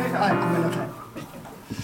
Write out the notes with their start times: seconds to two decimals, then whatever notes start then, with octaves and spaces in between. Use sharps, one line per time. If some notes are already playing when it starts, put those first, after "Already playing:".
Already playing: C3 F3 B3
0.30 B2 G3 D4 F4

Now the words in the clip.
はいごめんなさい。